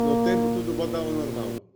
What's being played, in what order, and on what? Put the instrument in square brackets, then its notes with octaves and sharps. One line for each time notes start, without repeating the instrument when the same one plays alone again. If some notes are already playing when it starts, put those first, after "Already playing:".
Already playing: [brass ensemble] A#2 A#3